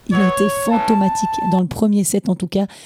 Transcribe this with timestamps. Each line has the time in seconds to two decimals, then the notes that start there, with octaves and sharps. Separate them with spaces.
0.12 B2 F#3 B3 C#5
0.71 A2 E3 C#4 A5